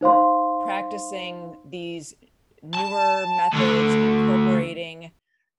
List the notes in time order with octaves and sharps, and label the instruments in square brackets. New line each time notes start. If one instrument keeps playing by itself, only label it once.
[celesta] D#4 C5 F5 C6
[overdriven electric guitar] A5
D2 D3